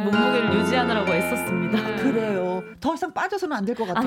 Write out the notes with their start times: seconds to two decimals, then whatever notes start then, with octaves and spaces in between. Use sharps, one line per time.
0.13 G#3 E4 G#4 F6 F#6 F7
0.47 F2 C4 A4
1.07 D#5 G#5 D7
1.46 C3 A3